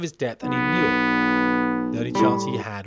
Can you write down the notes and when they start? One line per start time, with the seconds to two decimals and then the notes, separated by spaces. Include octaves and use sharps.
0.43 B1 B3
2.15 A2 G3